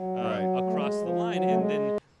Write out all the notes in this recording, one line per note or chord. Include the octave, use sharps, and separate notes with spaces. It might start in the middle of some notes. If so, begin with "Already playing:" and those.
Already playing: F#3
F#3
A3
G#3
F3
F#3
A3
G#3